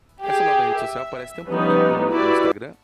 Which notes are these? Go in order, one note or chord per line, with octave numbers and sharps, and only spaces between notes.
G4 G#4
E5
F3 G3 B3 C#4 D#4
E4 F#4 G4 B4 D5